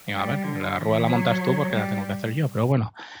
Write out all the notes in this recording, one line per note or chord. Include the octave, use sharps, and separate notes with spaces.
G3
D3
E3
F#3
G3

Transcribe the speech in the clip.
Digo, a ver, la rúa la montas tú porque la tengo que hacer yo, pero bueno.